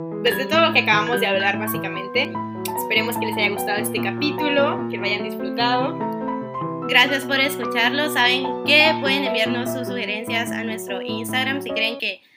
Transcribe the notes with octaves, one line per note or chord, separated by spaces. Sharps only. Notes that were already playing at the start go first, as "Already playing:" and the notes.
Already playing: E3
G#3
A6
G3 G#6
A2
A2
E3
G#6
G3 G6
A2
G6
A2
C#6
E3
B3 C6
A2
A2 B5
F#3
A5
B3 A#5
A2
A2 A5
A#5
F#3 A5
B3 G5
A#2
A#2
F#3
B3 A#5
A#2
A#2
F#3
A3
C4
C3
B5
E3
A3 A#5
C4
B5
C3
C6
E3
B3 E6
B2
F#6
B2
E6
F#3
B3 D6
B2
B2
F#3
B3 A5
A#2
G#5
A#2 A5
G3
B3 E5
A#2
A#2 E5
G3
B3
A2
A2
F#3
B3
A2
A2
F#3
C#4 D#5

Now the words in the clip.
desde todo lo que acabamos de hablar básicamente. Esperemos que les haya gustado este capítulo, que lo hayan disfrutado. Gracias por escucharlo. Saben que pueden enviarnos sus sugerencias a nuestro Instagram. Si creen que